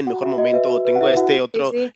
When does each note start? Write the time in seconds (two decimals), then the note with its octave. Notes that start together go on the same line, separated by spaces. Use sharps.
0.07 F#4 F#5
0.22 F#4 E5
0.38 F#4 D#5
0.54 B4 E5
0.70 F#4
0.85 B4
0.95 F#5
1.01 E4 E5
1.17 E4 F#4 F#5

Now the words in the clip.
en mejor momento, o tengo este otro sí, sí.